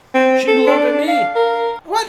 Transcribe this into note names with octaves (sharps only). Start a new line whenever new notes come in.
C4
A4
D4
F5
A#4